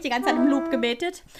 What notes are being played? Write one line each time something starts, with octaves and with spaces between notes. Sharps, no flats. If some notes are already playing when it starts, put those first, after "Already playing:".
G4
D#4
E4